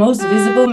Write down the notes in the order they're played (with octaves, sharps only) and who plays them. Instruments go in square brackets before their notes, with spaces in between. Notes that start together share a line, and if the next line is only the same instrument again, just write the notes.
[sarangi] G4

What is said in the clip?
most visible